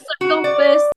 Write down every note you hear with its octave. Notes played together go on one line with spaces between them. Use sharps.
F#4
D5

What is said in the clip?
like your first